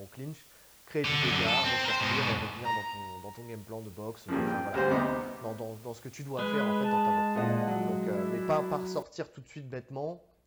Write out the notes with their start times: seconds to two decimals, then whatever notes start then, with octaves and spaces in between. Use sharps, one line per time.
1.05 D3
1.22 F#2 D3
1.47 A4
1.65 C4
1.85 A#4 C5
2.00 G#2 B2
2.64 A#5
4.28 G2 A#2 C#3 F3
4.48 G5
4.74 D2 G3 C5
4.91 C3 B3 D#4 D6
6.39 G#3 B4
6.84 A5
7.35 A#2 D#5 F#5
7.67 F#3
8.08 F#2 D4 E4